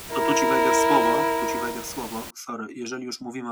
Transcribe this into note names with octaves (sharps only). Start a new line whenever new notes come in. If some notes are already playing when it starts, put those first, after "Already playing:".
E4 A#4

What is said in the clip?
To tu ci wejdę w słowo, tu ci wejdę w słowo, sorry, jeżeli już mówimy